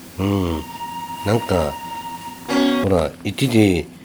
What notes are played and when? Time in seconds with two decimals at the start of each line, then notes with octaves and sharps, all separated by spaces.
0.17 A#5
2.49 A#3 B3 C#4 F#4 G#5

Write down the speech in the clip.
うんなんかほら一時